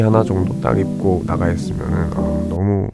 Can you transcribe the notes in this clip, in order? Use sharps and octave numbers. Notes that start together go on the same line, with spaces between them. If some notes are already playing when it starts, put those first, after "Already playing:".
B2 F#3 A3 C4 F4
C#3 E3 G3
G#2 D#3 G3 B3
A2 E3 A3
C#2 C3 D#3 G#3 B3
F2 D3 F#3
D#2 D#3 G3
E3 G3 A#3 D4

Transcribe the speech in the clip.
하나 정도 딱 입고 나가 있으면은 아, 너무